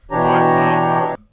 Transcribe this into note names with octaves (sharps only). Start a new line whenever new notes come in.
B2 E3 D4 G4 C#5 A#5